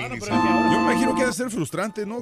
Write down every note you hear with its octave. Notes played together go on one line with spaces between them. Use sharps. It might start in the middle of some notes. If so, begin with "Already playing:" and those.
A2 F3 A#3 D#4 E4 A5 C6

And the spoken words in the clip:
Brindis. pero es que ahora Yo me imagino que ha de ser frustrante, ¿no?